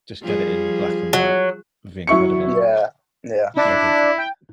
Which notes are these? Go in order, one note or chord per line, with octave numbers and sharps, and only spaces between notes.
F3 G3 G#4
F#3
F#3 E4 C#6 C#7
D4 E4
G5